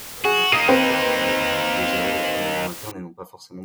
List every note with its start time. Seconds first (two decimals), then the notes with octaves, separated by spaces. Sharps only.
0.25 F#4 G#4
0.52 A#3 D#4 D#6 C7 D#7
0.68 C4 B4 G5